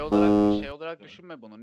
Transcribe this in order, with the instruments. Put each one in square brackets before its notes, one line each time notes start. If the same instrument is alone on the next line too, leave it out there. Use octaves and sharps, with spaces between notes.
[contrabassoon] G#2